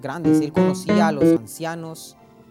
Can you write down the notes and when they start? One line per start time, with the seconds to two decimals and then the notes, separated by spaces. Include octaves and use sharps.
0.24 D#3
0.56 F#3
0.89 G#3
1.21 E3